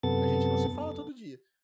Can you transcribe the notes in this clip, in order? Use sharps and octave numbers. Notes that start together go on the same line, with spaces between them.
F#2 C3 B3 A4 A6